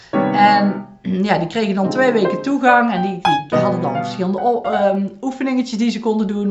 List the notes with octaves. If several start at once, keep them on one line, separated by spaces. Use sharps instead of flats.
C3 D#3 G3 B3 C#5
D3 F3 G#3 C4 D#4
C5
D5
G5
G#5
B2 G3 B3 D#5
F5
F#5
F5
F#5
G5